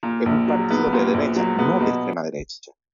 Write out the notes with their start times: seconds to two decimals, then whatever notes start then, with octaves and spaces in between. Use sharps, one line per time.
0.03 A#2
0.26 A#1
0.48 F#3
0.70 B3
0.93 A#2
1.14 A#1
1.36 F#3
1.59 B3
1.81 B2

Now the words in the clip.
es un partido de derecha, no de extrema derecha.